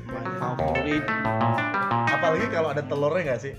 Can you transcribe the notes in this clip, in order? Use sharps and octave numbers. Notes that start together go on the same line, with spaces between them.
C4
F#3
D#3
D#2
A4
D#4
A3
A2
A#2
D4
G3
A#2
D#4
C4
A3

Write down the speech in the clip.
My favorite Apalagi kalau ada telurnya nggak sih?